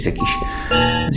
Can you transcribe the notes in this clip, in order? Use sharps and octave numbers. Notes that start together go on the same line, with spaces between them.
G5 C#6
D#2 A#2 B4 G#5 A5 A#6 F7 F#7